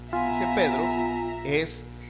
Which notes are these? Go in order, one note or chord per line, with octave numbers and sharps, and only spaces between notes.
B3 F4 E5 G#5 A#5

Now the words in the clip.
dice Pedro, es